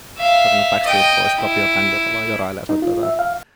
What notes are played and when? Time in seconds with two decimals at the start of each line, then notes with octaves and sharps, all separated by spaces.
0.18 E5 F5
0.84 D#5 G5
1.39 E4
2.69 D#4
2.82 F4
3.03 E5
3.19 F5